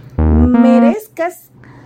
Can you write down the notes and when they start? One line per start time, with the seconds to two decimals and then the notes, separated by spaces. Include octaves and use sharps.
0.18 D#2
0.54 A#3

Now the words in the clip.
merezcas,